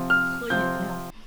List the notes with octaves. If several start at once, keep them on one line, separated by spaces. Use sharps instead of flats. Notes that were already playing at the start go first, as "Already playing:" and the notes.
Already playing: C3 F3 C4
F6
C3 F3 C4 G6